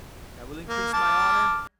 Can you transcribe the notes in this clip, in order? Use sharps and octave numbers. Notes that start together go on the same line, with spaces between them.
A#3
A5 D6 F6